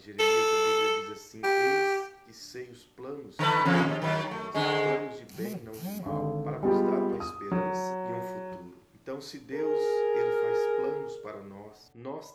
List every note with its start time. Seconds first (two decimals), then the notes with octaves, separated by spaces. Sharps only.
0.20 A4
1.44 G4
3.39 D3 A4 B4
3.65 E2 C#3 F3
3.82 D#2
4.02 D#3 F#3
4.31 A3
4.55 G#2 D3 G#3
6.06 G#1 D3
6.63 G3 G#3 B3 F4 G4
7.20 D#6
7.52 F#3
9.54 G#4 A#4